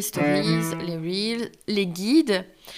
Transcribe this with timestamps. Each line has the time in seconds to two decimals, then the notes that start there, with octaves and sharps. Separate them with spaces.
0.15 D3
0.45 E3